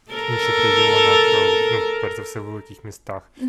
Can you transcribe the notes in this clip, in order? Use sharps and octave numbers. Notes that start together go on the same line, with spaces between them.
A4 A#4